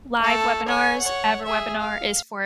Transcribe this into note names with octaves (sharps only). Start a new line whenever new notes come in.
A3 A4
C#5 G#5
C#5 F#5
G#4 E5
F5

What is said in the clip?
live webinars, EverWebinar is for